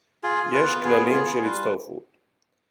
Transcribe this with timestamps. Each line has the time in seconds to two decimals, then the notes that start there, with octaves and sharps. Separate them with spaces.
0.23 F4 G#4
0.44 F4
0.53 B4
0.63 B3
0.83 B3 G#4
1.04 F4
1.13 G#4
1.24 F4
1.43 G3 B4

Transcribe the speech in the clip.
יש כללים של הצטרפות.